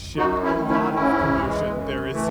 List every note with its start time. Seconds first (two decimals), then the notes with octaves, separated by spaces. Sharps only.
0.17 F#2 D#4 F#4
0.43 C#4 E4
0.57 D#3 A3
0.69 C#4 E4
0.95 G#2 C#4 E4
1.34 E3 G#3
1.73 F#2
2.12 E3 A3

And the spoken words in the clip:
ship, a lot of commotion. There is